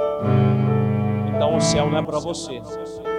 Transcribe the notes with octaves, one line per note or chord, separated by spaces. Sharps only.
G#2 C3 G#3
G#2
A2 D3 E3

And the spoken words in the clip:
Então o céu não é para você,